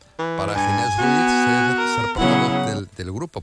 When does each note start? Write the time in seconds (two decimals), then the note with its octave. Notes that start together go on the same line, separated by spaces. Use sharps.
0.19 E3
0.55 G2 G#5
0.98 B3 F#4
1.77 A#4
2.18 C#3 F#3 B3 E4 F#5